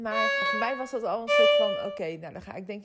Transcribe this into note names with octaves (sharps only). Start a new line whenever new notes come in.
C#5
D5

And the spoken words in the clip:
Maar voor mij was dat al een soort van: oké, nou dan ga ik denk